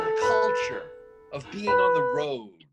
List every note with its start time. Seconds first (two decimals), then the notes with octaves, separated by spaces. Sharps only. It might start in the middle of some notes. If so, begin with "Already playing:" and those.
Already playing: A4
0.22 B4
1.67 B4